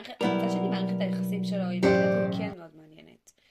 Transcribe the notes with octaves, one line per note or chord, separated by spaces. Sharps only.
B1 G3 B3 E4 A#4
A1 F#2 G4 C5 D5 C#7